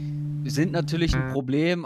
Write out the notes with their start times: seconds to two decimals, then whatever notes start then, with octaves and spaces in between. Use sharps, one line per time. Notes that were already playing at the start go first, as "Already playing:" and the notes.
Already playing: D3
1.09 D3
1.13 C3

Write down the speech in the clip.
sind natürlich ein Problem.